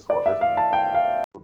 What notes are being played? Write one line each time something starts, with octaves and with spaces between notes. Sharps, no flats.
D5
E5
F5
A5
G5
F5